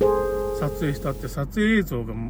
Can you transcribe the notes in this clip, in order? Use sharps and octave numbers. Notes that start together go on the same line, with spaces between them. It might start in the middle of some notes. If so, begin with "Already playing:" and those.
G#4 A4 C5